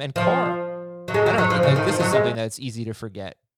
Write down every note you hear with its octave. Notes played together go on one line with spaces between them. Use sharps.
F3
F#3
G#3
F#3
F#3
F3
C#3
D#3
F3
F#3
G#3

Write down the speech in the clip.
And Carr, I don't like this is something that's easy to forget.